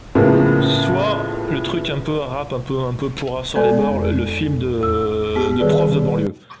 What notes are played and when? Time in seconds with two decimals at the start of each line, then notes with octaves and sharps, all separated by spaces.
0.15 A2 C#3 F3 A#3 B3
3.55 G#3 B3 A4 D5 G#5
3.90 F2
4.81 E2 E6
5.36 B3 G4
5.60 D#3 G3 G#4 B4 D5